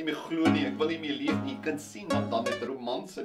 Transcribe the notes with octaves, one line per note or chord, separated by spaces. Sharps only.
G#2 G#3 C#4 F#5
G#2 G#3 C#4
G#2 G#3 C#4 C#5
C#5
D5